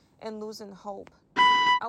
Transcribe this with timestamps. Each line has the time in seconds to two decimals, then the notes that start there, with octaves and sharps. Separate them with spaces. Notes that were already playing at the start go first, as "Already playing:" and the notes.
1.37 B5